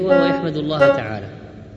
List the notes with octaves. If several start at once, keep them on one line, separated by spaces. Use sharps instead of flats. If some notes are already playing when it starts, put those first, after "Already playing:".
C#4
C#4